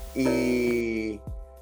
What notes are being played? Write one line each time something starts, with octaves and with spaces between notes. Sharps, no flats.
D#4 E4 A#4 C#5 D5 E5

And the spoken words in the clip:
Y,